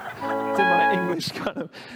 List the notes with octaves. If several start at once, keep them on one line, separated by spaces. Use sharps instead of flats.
A2 C#4 B5
G#5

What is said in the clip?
did my English kind of,